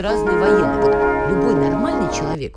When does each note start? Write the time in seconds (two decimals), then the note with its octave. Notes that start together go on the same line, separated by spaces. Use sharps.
0.08 G#3 D#4 G#4
0.26 G#3 F4 A#4
0.45 C#3 D#4 G#4
0.63 C#3 D#4
0.82 C#3 A#4
0.91 G#4
1.00 G#3 F4 A#4
1.19 C#3
1.36 C#3
1.55 A#2 D#4 G#4
1.73 G#3 D#4 G#4
1.92 G#3 C#4 F4
2.10 A#2 D#4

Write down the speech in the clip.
разные военные. Вот любой нормальный человек